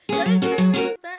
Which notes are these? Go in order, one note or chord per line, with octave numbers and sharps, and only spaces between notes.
C#4 G#4
F#3
C#4 F#4 A#4
F#3
C#4 F#4 A#4